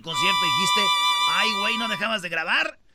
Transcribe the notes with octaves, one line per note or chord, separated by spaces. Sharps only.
B5 D6